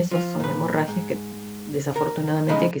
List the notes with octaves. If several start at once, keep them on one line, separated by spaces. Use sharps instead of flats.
F3 F4
A#2 B4
G#2
A#4
A2 C#3 G#3 D#4 G#4 B5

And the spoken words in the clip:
esos son hemorragias que desafortunadamente hay que